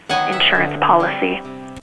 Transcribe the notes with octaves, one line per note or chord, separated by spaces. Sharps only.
D#3 F#3 B3 F#5 G#5
E5 F#5
D3
G3 C4
C3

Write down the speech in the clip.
insurance policy.